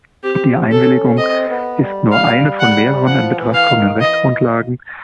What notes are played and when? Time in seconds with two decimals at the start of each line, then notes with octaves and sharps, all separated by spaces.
0.23 C4 G4
0.71 C#4 A4
1.18 C4 D#5
1.50 B3
1.81 G3
2.12 F5
2.60 F#5
3.07 F3 F#5
3.38 E3
3.54 F5
3.70 D#3
4.01 E3 D#5